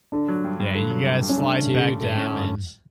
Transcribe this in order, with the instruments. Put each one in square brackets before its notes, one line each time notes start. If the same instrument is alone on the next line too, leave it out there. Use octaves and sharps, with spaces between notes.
[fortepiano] D3 [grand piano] D4
[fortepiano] F#3
G2
G2
D3
F#3
G2
G2
[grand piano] C#4
[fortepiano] A3 [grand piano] D4
[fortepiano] C#4
D3
D3
A3
C#4
D3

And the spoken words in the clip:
Yeah, you guys slide Two back damage.